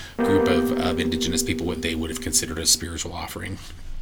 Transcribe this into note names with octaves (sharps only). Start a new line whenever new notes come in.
A#3 B3 G4 G6